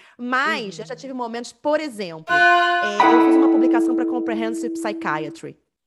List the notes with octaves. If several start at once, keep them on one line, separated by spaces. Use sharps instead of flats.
F4 F#6
E4 A4 D#5 F#5 G5 B5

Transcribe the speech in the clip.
Mas uhum. já tive momentos, por exemplo, é, eu fiz uma publicação para Comprehensive Psychiatry,